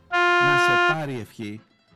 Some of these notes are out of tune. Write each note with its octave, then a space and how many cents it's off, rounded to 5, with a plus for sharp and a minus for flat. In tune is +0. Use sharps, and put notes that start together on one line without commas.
F4 +10